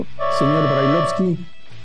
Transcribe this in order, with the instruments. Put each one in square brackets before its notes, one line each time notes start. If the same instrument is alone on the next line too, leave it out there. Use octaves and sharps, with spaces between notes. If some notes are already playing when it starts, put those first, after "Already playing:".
[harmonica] C#5 D5 E5